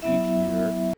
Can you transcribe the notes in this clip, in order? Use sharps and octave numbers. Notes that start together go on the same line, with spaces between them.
F#3 B3 E4 E5